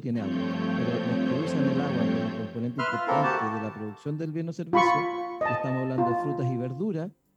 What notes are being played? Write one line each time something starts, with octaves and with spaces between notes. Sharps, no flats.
G2 F3 A3 C4 C#5 G6
B4 E5 C6 F6
F4
A#3 C4 E4 F4 A4 A#4
F#4 G4 A5
F4 B5 C#6
D#5 A5
F4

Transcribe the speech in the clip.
tiene agua, pero los que usan el agua como componente importante de la producción del bien o servicio y estamos hablando de frutas y verduras,